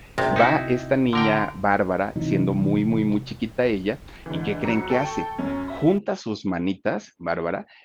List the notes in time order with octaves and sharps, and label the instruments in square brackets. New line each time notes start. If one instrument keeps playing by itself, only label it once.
[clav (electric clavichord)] G#1 [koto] C3
[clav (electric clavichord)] D#4 E4 F#4
D3 A#4 G5
[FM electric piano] C3 E3 F#3 D#4
[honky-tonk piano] G#2 D3 E3
F2 F#3 F#4 A#5 C#7
A4 G5 A5 C#6
F#2 C#4
E5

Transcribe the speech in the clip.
Va esta niña Bárbara, siendo muy, muy, muy chiquita ella, y ¿qué creen que hace? Junta sus manitas, Bárbara,